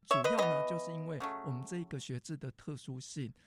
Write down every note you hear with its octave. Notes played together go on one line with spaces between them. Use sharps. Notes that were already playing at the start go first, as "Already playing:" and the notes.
C#5 E5
B4 D#5
E3 B3 B4 D#5
C#3 F#3 A3